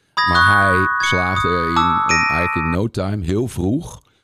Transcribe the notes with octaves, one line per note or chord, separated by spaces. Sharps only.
B5 D#6 G#6 A#6
C#6 D#6 F#6
G#6 C#7
D#6
A5 D6 E6
A#6 D7 D#7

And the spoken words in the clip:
Maar hij slaagde erin om eigenlijk in no time, heel vroeg,